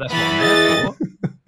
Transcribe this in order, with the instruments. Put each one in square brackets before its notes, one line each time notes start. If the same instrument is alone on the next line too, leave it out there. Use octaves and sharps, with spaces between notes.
[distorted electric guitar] E3 B3 [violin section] B5 A6
[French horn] G#4 [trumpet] D#5 [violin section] A6